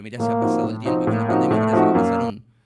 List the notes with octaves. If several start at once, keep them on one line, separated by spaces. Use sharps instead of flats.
A2 A#3
F3 C4 D#4 F#4
A2
F3 C4 D#4 F#4
A2 A#3
F3 C4 D#4 F#4
A2 A3
F3 C4 D#4 F#4
F#2 A#3